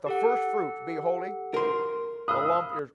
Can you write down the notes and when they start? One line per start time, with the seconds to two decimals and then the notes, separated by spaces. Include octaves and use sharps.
0.07 G4 A4 F#5
1.54 A#4 C6
2.28 F5 B5 D#6 E6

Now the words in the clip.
the first fruits be holy, the lump is